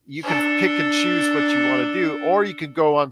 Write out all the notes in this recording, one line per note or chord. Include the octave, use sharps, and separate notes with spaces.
D4 A4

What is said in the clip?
You can pick and choose what you want to do, or you can go on